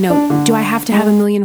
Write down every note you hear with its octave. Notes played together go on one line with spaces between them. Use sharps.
D4
D3
G#3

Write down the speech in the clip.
know, do I have to have a million